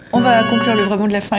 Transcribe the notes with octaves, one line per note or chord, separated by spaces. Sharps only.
B2 G3 C#5 F#6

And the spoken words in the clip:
On va conclure le vrai mot de la fin.